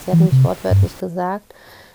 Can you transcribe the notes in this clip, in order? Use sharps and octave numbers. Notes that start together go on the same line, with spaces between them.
E3
C3
G2